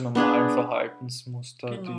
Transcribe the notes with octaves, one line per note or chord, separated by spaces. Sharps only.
B3 D4 G#4 B4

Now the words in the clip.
normalen Verhaltensmuster, genau.